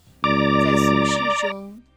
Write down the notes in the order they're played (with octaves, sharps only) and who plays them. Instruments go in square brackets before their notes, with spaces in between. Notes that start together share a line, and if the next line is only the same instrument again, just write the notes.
[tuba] C#2 [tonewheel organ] D5 A#5 [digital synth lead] D6